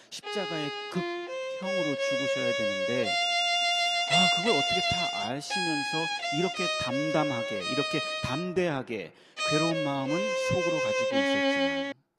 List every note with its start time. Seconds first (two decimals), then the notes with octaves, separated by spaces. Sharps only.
0.24 G#4
0.94 F4
1.29 C5
1.64 C#5
1.99 C#5
3.05 F5
4.10 F5
4.45 F5
5.51 G#5
6.21 F5
6.56 D#5
6.91 C#5
7.62 D#5
9.37 D#5
9.73 C#5
10.07 C5
11.13 C#4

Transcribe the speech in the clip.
십자가의 극형으로 죽으셔야 되는데 아, 그걸 어떻게 다 아시면서 이렇게 담담하게, 이렇게 담대하게 괴로운 마음은 속으로 가지고 있었지만